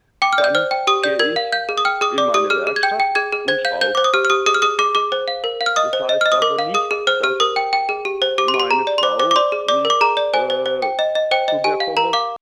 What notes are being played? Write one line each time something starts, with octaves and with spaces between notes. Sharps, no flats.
G5 D6
F6
D5
G6
C5 F6
G5
G4 D#6
D5 G6
A#4 G#6
F5
F5 G6
G#4
D#6
G5 F6
G#4 D#6
D5 D6
G4 D#6
G#4 F6
G#4
G#6
G5 G6
G5
G#4 G#6
G#4
C5 G#6
F5 G6
C5 G6
C5 D6
D#6
G4 F6
F6
G4 D#6
G#4 D#6
F6
G#4 D#6
G#4 D6
G#4 D6
C5
F5
A#4
F5
F6
D#5 D#6
C5
D#5
D#5 F6
D#6
A#4 D6
F5
G#4 D#6
G#4
C5 F6
G4 F6
A#4 D#6
G5
G5
G#4
G4
C5
G4 D6
C6
G4
C6
G#4 A#5
D5
C6
C5 D6
C5 D6
D6
D5 C6
G#4
D5 D6
A#4
D6
G#4 A#5
D5
C5 G#5
C5
C5
G5
D#5
D#5
C5 G5
D#5
G4 G#5
F5
A#4 A#5
F5 D6